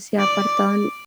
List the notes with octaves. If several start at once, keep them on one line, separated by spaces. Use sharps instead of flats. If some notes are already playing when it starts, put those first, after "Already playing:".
D5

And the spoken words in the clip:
se ha apartado